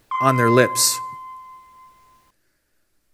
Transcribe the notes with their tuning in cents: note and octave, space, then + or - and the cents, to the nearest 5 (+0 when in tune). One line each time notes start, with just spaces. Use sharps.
C6 -20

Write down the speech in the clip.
on their lips.